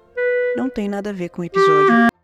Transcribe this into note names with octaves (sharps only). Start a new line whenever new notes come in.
B4
G4
A#3